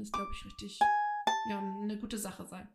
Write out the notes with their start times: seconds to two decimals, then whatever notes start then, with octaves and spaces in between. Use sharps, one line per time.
0.14 D6
0.81 G#5
1.27 A5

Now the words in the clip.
es, glaube ich, richtig ja, eine gute Sache sein.